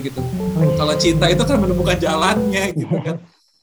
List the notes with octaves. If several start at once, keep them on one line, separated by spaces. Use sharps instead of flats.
E2 G4
F#3
A4
E2
D#3 C5
E2
F#3 C5
A1
D#3
F#3
G2
A1
D#3
E2
F#3 F#4
G4
E2 A4
B2 B4